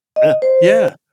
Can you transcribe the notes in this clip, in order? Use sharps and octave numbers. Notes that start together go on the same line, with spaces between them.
D#5
C5